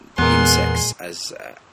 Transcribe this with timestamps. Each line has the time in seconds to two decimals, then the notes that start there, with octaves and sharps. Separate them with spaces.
0.18 E2 A#2 G#3 B3 A#4 C6